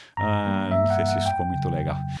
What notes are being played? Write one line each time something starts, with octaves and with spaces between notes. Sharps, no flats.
G2 A#5
E3 G3 A#3
G2 E5
F#5
E3 G3 A#3
F#5
F2 G5
C#3 F#3
F2